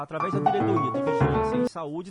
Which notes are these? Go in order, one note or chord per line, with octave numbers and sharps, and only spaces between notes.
D6
D3
F#5
A2
C#6
C#4
A#4
D2
A3
B3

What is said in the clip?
através da Diretoria de Vigilância em Saúde